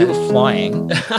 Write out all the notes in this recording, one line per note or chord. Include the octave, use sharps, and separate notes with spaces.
E2 G#4
G#3
E2
E2